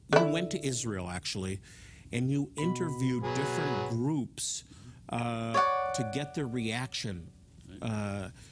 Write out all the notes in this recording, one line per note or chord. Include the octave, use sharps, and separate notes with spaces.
D3 E4
B2 B5
F#3 B3 G#4
C#5 D5 F#5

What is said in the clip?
You went to Israel, actually, and you interviewed different groups uh, to get their reaction uh,